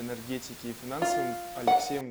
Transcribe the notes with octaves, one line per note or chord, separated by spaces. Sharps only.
F4
F#5